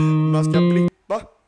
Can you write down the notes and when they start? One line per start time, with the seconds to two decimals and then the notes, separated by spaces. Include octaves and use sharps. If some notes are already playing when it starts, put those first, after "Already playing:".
Already playing: D#3
0.54 F3